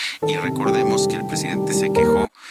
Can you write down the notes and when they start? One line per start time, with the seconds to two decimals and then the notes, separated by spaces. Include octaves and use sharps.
0.22 D#3 A4
0.44 C3
0.65 G3 G4
0.87 G3
1.10 G3
1.32 D#3
1.53 G3
1.74 G3
1.96 D#2 A#4